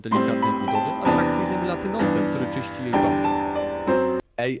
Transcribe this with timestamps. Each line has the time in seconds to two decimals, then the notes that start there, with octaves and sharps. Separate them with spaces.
0.11 A2 G3 C4 C6
0.42 B5
0.68 G5
0.75 A5
1.05 E2 C3 E3 B3 D4 A5
1.99 G2 E3 B3 D4
2.93 E2 D3 G3 D4 G5
3.24 A5
3.55 D5
3.87 F#2 F#3 C4 C5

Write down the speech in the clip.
delikatnej budowie z atrakcyjnym latynosem, który czyści jej basen. Ej,